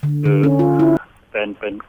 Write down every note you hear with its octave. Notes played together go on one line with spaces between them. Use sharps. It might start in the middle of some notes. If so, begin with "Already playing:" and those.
D3
D3
C#4
F4
E4